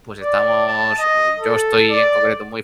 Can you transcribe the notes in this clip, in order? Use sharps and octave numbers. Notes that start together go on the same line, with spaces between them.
D5
A5
D#5
A4
D5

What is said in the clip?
pues estamos, yo estoy en concreto muy